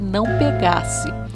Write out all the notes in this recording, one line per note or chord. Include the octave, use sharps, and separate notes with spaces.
A2 A3 F#4 E5 F5 G#6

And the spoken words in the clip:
não pegasse.